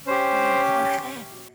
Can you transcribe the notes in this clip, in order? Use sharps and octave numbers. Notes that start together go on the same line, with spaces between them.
C#4 G4 C5